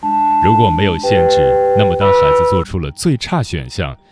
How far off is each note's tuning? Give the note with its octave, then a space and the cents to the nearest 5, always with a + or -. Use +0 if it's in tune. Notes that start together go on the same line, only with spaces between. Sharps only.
G#3 +0 D4 +0 A5 +0
G4 +0 B4 +15 G5 +0
B4 -5 B5 -25 E6 +0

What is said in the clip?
如果没有限制，那么当孩子做出了最差选项，